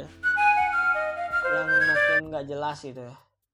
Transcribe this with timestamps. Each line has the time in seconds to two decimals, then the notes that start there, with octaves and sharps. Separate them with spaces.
0.24 F#6
0.36 G#5
0.56 F#5
0.73 F6
0.95 D#5
1.16 F5
1.32 F6
1.44 C5
1.67 G6
1.80 G#6
1.95 D5